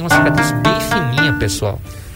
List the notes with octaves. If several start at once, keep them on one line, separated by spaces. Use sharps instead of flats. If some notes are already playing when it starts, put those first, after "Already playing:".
C3 D#3 G3 D4
A#3
A3
A#3
D4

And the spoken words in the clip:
uma cicatriz bem fininha, pessoal.